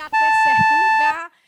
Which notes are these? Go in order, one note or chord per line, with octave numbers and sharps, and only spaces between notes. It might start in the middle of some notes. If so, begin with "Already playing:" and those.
A5